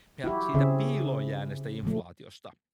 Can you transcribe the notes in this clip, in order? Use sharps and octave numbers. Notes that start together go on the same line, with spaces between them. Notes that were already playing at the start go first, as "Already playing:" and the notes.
E4 F#4 G4
C#3 C4 C#4 G#4 E5
A#2 F3 A3